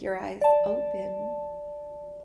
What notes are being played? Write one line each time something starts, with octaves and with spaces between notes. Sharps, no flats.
D5 A5